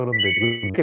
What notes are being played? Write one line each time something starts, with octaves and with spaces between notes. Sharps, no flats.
B6
F#7
C#7